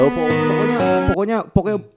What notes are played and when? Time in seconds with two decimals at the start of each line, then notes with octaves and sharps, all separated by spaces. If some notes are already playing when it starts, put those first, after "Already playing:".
Already playing: B3
0.30 D#3
0.79 F#3 C#4